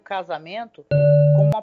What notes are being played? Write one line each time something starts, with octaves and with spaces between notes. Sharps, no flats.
D3